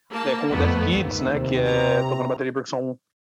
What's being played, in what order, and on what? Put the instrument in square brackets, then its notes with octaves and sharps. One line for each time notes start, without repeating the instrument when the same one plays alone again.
[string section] A#3 A5
F2 A3 B3
D#2
[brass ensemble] C3
[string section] A#5